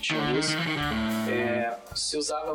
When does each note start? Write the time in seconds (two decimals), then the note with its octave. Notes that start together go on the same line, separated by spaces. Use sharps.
0.11 D#3
0.19 D3
0.33 D#3
0.48 D#3
0.58 E3
0.67 D#3
0.76 D3
0.91 A2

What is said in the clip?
tinham isso. É, se usava